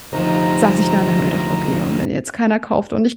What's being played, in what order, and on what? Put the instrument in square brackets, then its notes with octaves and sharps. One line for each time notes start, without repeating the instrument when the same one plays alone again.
[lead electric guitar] D2 F3 [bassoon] C3 [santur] D#4 D#5 [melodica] A#5